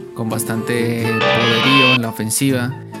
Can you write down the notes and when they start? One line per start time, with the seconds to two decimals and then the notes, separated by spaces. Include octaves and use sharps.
1.04 A4 D#6
1.21 C2 B4 D5
1.40 G#3
1.51 F3
1.63 A#3 C5 F#5 B5